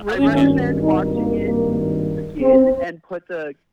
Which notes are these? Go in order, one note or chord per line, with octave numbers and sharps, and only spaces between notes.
G#1 G2 D#3 C#4
D#4
A#3
A#3
C4